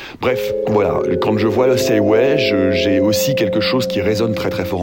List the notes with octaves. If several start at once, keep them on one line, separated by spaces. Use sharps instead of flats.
G#3 G#4 C5
E4 A4 C#5
C4 G#4
G#3 F#4
E4
C4
C4 C5 D#5
E4 C#5 E5
E4 C5 D#5
G#3 G#4 C5
G#3
C5 D#5
G#3
F#3 C5 D#5
C#4
F#3
C#4
F#3
C#4
E4
F#3